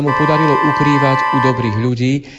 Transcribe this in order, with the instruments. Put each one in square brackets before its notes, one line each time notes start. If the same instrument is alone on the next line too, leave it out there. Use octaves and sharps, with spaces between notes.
[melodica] C5 D5 A5 B5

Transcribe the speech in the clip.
mu podarilo ukrývať u dobrých ľudí,